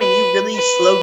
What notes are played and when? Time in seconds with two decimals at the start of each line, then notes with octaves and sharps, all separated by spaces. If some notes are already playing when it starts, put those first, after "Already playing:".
Already playing: B4
0.55 B4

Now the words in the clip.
and you really slow